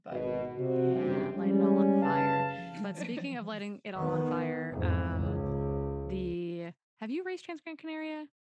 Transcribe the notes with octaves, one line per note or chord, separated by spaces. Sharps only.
G#1 B2
C3 F#4
F#1 G2 C3 G4
G3 G#3 C#4
F#1 C#3 B4 F5 A5
D#3 B3
F2 G#2
C#2